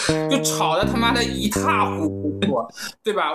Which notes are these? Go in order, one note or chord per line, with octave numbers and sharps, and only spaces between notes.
D#3
C2
G2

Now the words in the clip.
就炒的他妈的一塌糊涂，对吧？